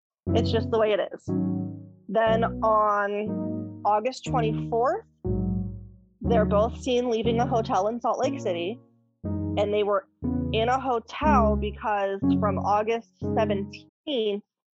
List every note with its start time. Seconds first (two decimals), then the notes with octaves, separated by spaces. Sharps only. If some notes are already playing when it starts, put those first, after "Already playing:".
0.27 F#2 C#3 E3 B3 E4
1.27 G#2 D#3 F#3 C#4
2.26 B1 B2 F#3 B3
3.26 G#2 F#3 A#3 D#4
4.26 D#2 D#3 A#3
5.25 A#1 G#2 F#3
6.24 D#2 C#3 F#3
7.24 D#2 C#3 F#3 A#3
8.24 A#2 A#3 C#4
9.24 F#2 E3 G#3 D#4
10.22 E2 C#3 E3 B3
11.22 C#2 C#3 G#3
12.22 F#2 C#3 F#3 C#4
13.22 F#2 C#3 G#3 D#4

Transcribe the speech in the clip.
It's just the way it is. Then on August 24th, they're both seen leaving a hotel in Salt Lake City, and they were in a hotel because from August 17th